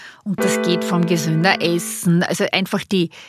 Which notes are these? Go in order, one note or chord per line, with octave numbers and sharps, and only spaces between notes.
A3 G4 B4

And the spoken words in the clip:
Und das geht vom gesünder Essen. Also einfach die,